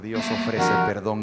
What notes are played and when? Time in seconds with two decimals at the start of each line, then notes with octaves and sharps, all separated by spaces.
0.16 A#3 B3 E5
0.58 D3 F3 C4 F#4 A#4